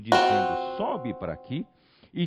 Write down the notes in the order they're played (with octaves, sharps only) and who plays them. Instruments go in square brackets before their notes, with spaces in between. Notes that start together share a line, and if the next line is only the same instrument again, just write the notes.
[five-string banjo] C4 F4 F#4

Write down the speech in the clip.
dizendo: Sobe para aqui e